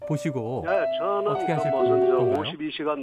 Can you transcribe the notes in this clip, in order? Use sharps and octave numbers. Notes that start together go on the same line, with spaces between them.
D5
E5
F#5
E5
F#4
G4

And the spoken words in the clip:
보시고 네, 저는 어떻게 그 무슨 저 52시간